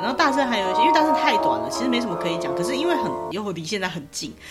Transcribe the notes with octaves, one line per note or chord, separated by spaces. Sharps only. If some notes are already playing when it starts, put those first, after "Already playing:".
Already playing: F#3 B3 D4
E6
F#3 B3 D4 D#6
D6
F#3 A#3 D#4 D6
C#6
D6
C#6
F#3 A#3 D#4
G#3 C#4 E4
G#3 C#4 E4 C6
F3 A3 D4 D#6
D6
C#6
F3 A3 D4 C#6
B5
A3 D4 F4 A#5
C6
B5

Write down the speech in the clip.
然后大圣还有一些，因为大圣太短了，其实没什么可以讲。可是因为很又离现在很近，